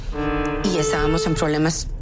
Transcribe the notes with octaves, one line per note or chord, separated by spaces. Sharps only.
D3 D#3
A4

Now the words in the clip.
Y estábamos en problemas.